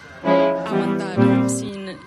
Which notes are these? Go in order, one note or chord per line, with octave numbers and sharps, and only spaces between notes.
F3 G#3 C#4 E4
E3 G3 B3
A#2 G3 C4